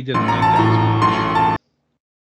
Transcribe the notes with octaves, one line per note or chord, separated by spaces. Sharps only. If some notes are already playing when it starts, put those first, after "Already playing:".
A1 C6
A#5
A5
A2 A#5
A1 C6
A5